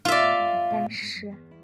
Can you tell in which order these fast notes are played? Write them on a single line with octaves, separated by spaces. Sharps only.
F4 E5 D5